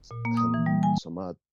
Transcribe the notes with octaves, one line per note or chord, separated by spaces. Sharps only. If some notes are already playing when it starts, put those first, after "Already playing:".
A#2
A#3
D#6
E3
G3
G#5